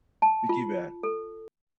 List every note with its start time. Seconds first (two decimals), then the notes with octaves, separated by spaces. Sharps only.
0.22 A5
0.49 F4
1.03 A4